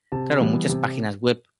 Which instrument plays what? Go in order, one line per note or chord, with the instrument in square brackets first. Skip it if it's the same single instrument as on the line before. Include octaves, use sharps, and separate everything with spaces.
[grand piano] C3 A5
E3 G3 B3
C3